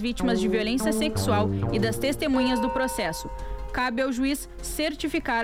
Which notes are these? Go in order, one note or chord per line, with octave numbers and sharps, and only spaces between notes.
F#3
A3
G2
A#2
C5 A#5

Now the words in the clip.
vítimas de violência sexual e das testemunhas do processo. Cabe ao juiz certificar